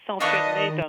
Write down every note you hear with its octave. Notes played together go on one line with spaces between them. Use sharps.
D#3 D4 D#4 B4 D#5 F5 C#6 D6